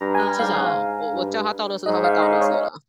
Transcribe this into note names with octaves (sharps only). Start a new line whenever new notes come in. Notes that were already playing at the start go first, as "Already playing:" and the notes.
Already playing: G2 A#5
G#5
G#2 F5
G2
G#2 D#5
F5
D#5
C#5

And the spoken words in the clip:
嗯，至少我我叫他倒垃圾，他会倒垃圾了。